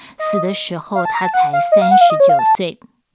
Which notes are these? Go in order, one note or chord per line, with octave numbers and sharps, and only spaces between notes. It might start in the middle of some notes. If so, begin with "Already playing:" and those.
D#5
F5
A5
A#5
A5
F#5
F5
D#5
F5
F#5
F5
D#5
C#5
F5
A5